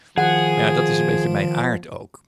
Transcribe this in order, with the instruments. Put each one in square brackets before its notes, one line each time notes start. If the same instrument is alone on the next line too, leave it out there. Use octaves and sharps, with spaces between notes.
[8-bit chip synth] D#3 [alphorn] F3 [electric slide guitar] G#4 [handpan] F#5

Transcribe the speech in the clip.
Maar ja, dat is een beetje mijn aard ook.